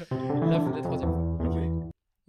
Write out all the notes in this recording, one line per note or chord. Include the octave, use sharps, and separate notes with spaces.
C3
D3
E3
D3
C3
F2
E2
E2